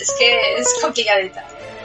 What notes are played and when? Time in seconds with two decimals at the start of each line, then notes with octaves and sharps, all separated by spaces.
0.09 C#5
0.20 C5
0.32 C5
0.43 C#5
0.54 D#5
0.66 B4
0.77 A#4